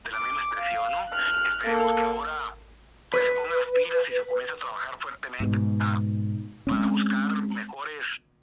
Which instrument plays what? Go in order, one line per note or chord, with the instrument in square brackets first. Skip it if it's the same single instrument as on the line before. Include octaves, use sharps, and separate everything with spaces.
[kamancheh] D6
F5
F6 F#6
A#3 A4
[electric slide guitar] B4
[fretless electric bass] G#2 B2
G#3 C4 C#4